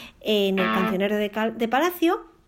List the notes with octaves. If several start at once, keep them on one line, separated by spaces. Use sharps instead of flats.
A2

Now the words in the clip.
En el cancionero de, de Palacio